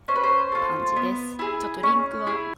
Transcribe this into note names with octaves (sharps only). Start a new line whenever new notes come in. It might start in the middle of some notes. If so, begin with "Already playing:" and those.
C#4 C5
B4
C5
F4 A4
B3
E4 G#4
C#4
E4 G#4